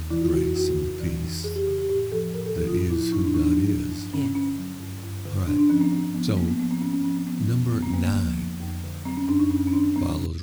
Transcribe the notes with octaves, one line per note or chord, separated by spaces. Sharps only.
E3 E4
F4
F2 F#4
F2 F#4
C#3
E3
F2
F2 G#4
G4
C#3 G4
G4
A2 G4
F3 A4
A2 A#4
A4
F3 A4
F4
A2
E4
F3 E4
D#4
A2 D4
D#4
F3 D4
F#3
G2
G2 C#4
D3 C#4
F#3
G2
G2
D3
G#2 D4
D4
F3 C#4
C4
G#2 C4
F3 B3
G#2 A#3
B3
F3 B3
C4
G#2 C#4
C#4
F3 C#4
C4
F3 B3
F2
F2 B3
C4
D3 A#3
A#3
F3
F2
F2
D3
F#3 C4
C#4
F#2 D4
D#4
F#2 C#4
C#4
D#3 D4
F#3 C4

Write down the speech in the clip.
and the grace and the peace that is who God is. Yes. All right. So, number nine follows